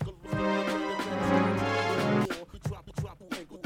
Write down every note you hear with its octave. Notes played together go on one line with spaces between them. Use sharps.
G3 D#4 C5
B5
G#2 F#3 G3 C4 C#4 G#4
A4 C#5 F5 G#5 C6
B2 D3 F#3 G#3